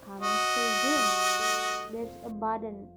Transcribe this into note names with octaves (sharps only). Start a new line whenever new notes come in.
F#4 D#5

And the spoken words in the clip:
come and stay game. There's a button